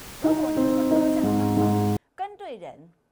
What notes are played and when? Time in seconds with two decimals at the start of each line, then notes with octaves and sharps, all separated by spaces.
0.24 D#4
0.57 C4
0.91 D#4
1.23 G#2
1.57 G#2